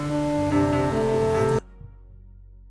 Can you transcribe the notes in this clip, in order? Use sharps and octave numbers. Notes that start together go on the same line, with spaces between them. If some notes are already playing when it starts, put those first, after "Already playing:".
Already playing: D3
D4
C3 D4
C3
A3
C3